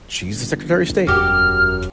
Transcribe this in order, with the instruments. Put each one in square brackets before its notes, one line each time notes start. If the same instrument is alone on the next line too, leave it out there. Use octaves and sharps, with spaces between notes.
[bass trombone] G1
[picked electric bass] E1 [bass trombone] F#2 [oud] F#4 G4 [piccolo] F6